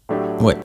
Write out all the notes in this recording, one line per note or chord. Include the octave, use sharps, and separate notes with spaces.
A2 F#3 A3 D4 G4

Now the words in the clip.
Ouais,